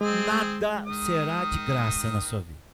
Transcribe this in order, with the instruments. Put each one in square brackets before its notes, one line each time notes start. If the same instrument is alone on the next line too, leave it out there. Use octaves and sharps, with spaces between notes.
[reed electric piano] G#3 [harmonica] C4 G#4
[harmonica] D#3 D#6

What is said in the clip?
Nada será de graça na sua vida.